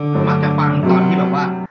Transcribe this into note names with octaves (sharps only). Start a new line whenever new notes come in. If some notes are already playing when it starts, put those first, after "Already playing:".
Already playing: D3
G2 F#3 A3 D4
C3 F#3 G3 C4 F#4 A#4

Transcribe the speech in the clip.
มักจะฟังตอนที่แบบว่า